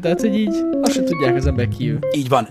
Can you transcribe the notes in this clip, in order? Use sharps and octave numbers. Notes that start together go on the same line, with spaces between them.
F4
C4
E4
C#4
C4
C#6
F4
D#2
G#2
D3
C5